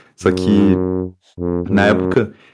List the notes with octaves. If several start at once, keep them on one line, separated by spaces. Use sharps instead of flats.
F#2
F2
F#2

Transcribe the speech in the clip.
Só que na época